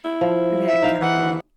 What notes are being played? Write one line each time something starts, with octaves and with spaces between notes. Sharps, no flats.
E4
F3
E5
D#4 F5 G5
E3 F#5